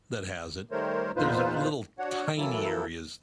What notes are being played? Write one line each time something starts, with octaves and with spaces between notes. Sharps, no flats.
D#3 G3 A3 A#4 C5 C#5
E2 A#2 D#4 F4 B4 C5
D4 F#4 C#5 F#5
E3 F#3 A#3 E4 A4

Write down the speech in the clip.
that has it. There's a little tiny areas